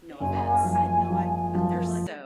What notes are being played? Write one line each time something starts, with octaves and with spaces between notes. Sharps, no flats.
F#1 G#5
F3
F3
F3